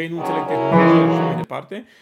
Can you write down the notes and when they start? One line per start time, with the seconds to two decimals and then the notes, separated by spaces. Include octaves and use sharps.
0.17 E2 D#3 F#3 C#4
0.45 F#3 C#4 E4 A#4
0.74 D#3 E3 G#3 C#4 G#4
1.02 D#2 C#3 F#3